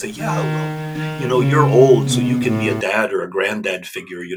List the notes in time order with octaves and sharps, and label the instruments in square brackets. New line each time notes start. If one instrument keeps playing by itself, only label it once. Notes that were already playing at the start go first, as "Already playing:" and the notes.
[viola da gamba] D#3
D#3
C#3
B2
A2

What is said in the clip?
say, yeah, well, you know, you're old, so you can be a dad or a granddad figure, you